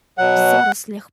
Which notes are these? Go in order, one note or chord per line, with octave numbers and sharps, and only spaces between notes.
B2 F#3 F#5